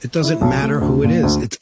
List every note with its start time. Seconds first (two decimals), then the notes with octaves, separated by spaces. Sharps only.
0.24 E4
0.41 B1
0.63 A3
0.81 D2
1.04 A#2
1.23 D2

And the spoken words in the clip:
It doesn't matter who it is. It's